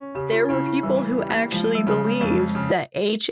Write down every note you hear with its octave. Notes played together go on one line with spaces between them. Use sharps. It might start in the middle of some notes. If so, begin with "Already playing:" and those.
Already playing: C#4
C#3 G4
F4
C#4
C#3 E4
E4
E3 G3
G3
A#3
F3 G#3
G3
C#3
G#3
F2 G#3
G#3
C#3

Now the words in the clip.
there were people who actually believed that H.H.